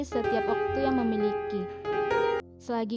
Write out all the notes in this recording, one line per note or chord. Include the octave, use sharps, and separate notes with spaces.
G#4
G4
G#4
G4
G#4
G#4
G4
A#4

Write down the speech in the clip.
setiap waktu yang memiliki. Selagi